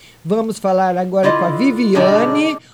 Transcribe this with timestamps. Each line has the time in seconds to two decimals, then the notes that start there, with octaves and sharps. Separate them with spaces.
1.23 D3 E4 F4 D#5
1.95 B2 D3 G3 G#3 D4 D#4